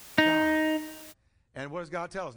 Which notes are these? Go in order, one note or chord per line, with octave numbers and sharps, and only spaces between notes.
D#4